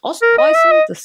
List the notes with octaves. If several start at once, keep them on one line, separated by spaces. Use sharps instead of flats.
A#4
D#5
E5
D#5